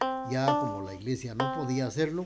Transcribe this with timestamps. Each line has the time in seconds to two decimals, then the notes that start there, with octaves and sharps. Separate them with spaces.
0.01 C4
0.48 D4
1.40 C4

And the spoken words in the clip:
Ya como la iglesia no podía hacerlo,